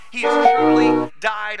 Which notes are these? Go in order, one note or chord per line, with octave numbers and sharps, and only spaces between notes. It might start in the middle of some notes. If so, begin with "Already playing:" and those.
B3 D4 A#4
F#5
B2 D#4 A#4